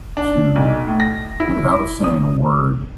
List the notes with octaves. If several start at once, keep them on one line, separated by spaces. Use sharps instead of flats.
D4
B1
A2
A#6
E4
D#6